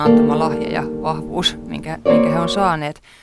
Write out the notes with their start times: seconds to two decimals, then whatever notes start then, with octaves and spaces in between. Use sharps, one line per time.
0.05 D2 D#3 G3 A#3 A4
2.05 A#3 C4 F#4 C#5 D5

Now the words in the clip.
antama lahja ja vahvuus, minkä, minkä he on saaneet.